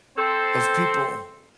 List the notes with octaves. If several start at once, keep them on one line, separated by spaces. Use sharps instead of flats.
C4 A4 C5